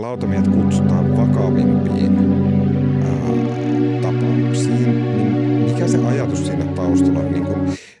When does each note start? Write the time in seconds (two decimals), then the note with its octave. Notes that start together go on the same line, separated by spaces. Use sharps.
0.11 F#2 C#3 G3 B3
3.13 B2 A#3 D4 F#4
6.16 F#2 D3 F#3 C#4